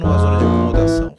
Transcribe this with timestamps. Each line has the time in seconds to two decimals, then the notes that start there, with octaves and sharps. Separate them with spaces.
0.04 F2 G#2
0.40 A#1
0.74 G#1 E3